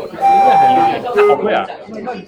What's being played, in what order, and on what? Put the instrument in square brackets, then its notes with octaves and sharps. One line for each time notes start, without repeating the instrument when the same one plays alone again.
[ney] G5
G#4